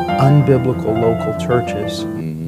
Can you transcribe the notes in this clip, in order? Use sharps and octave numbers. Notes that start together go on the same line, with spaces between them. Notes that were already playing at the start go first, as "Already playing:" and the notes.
Already playing: E2 F3 G5
G2 F5
D3
F2
E3
F2
C3 E5
F5
F2 E5
D3 E5
F2
F3 F5
G2 D5
E3 D5
A2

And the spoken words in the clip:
unbiblical local churches Mhm.